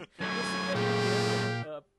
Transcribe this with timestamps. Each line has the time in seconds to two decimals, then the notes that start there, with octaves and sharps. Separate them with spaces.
0.21 F#2 A3 G#5
0.74 A#2 G4 G#4 F5 G5